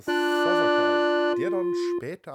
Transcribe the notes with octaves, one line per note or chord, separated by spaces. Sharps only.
D4 F4 D5 F#6